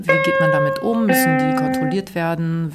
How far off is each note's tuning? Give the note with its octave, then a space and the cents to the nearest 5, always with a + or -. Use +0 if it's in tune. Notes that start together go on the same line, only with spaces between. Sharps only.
C#5 -45
C4 -15